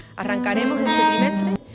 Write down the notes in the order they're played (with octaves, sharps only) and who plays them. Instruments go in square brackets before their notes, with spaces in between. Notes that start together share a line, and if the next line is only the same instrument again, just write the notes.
[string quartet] B3
[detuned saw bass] A3 [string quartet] C4
[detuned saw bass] A3
[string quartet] D#4
[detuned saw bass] G3
G3